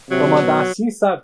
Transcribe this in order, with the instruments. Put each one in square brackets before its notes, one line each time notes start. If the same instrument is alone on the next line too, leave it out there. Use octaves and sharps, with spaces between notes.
[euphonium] C3 [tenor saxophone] F#3
[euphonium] B2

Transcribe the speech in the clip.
pra mandar assim, sabe?